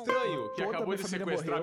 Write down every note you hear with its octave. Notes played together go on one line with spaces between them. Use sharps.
C5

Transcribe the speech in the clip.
Estranho, que acabou de sequestrar morreu.